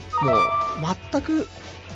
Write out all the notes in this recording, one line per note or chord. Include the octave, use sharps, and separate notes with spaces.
D#6
A#5
D6
E5
D6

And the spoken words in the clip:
もう、全く